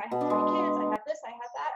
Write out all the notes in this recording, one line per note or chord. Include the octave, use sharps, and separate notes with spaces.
B2
D4
G#3